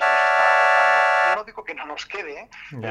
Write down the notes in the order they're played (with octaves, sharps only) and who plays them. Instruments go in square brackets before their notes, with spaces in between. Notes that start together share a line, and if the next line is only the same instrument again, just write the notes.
[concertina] C#5 D5 E5 F#5 A5 F6